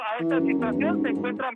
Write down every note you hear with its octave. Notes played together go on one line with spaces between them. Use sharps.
E3
F#2
E2
F#2
G#2
F#2
F#2
G#2